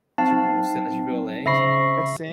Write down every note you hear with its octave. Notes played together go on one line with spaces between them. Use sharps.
F#3 C4 D#4 F5 A5
C#3 C5 E5 B5 C#6 A#6 C7